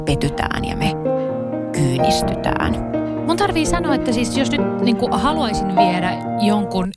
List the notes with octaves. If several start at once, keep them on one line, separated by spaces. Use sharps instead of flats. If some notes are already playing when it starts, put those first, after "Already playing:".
Already playing: D#3
A#3
D#2
D#2
D#3
C4
A#2
D#4
F3
A#3 D#5 G5
C2
D#4
A#2
D#4
A#2
A#2
F3
D#4
A#2
A#2
G3
G3
D#2
D#2
D#3
D#4 F5 A#5
A#2
A#2
A#3